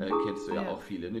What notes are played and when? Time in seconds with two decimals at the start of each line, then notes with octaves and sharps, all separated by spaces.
0.10 D4 E4 G4 G#4 A5 D#6
0.51 A#5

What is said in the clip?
äh, kennst du ja, ja, auch viele, ne?